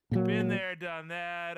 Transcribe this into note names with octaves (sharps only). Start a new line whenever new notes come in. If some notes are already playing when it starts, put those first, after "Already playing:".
A#2 F#3 A#3